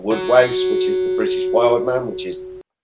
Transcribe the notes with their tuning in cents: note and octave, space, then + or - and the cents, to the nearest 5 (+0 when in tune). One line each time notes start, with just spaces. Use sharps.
F#3 +0